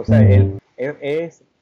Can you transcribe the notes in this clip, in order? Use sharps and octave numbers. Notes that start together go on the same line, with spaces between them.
A2
G2